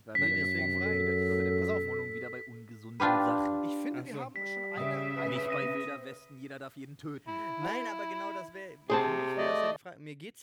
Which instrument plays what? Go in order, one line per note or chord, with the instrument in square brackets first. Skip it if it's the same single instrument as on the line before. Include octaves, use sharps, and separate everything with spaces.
[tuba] F#2 [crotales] B6
[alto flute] A4
[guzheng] D4 F4 G4 B4
[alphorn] G3 [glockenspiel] B6
[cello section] C#3 E5 [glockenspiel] D#6
[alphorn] B4
[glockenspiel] D#6 A#6 D#7
[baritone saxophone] E4
[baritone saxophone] C3 [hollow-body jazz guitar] G#4 C5 A5
[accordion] A3 D5 D#5